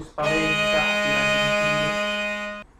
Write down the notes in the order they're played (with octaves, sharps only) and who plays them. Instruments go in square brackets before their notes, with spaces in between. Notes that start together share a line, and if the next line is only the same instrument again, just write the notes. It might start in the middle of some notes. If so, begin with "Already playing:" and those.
[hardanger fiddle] G#3 D#5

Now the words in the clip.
Spaventa, Tira Gentile.